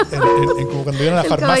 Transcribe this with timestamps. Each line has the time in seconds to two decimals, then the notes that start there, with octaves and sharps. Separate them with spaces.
0.23 C#4 F4 A#4 C#5 B5